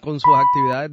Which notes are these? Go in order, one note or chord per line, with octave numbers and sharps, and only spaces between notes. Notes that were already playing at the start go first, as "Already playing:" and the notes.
B5